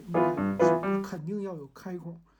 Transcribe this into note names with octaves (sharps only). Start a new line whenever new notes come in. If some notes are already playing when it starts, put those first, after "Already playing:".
E3 B3 F4 B4
G2
E3 B3 F4 B4
G3